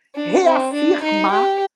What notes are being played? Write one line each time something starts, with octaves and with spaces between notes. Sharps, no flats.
D4
C4
D4
D#4
G4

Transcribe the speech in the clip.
reafirmar